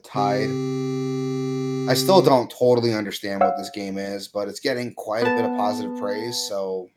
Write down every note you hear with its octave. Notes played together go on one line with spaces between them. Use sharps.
C#3 C4 G4
C#5 F5 F#5 E6
B3 A5